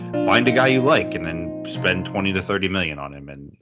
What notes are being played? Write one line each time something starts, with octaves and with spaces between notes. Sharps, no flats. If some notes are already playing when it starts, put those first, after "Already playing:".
Already playing: A#2 F3 G#3
D4 F4
C4 D#4
C3 F3 G#3